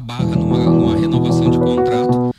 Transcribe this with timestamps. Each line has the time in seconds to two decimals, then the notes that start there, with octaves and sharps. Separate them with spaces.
0.19 E1
0.35 E1
0.51 B2
0.66 E2
0.82 E1
0.98 E1
1.13 B2
1.29 E2
1.46 B2
1.61 B4
1.77 F#4
1.92 B3
2.09 B2